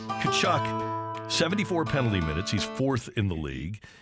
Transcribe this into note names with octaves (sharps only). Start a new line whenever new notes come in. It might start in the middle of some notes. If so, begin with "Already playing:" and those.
Already playing: A2
A3 G4
G4
A2 E4
A2
A2
A2
A3 D4
A3
A3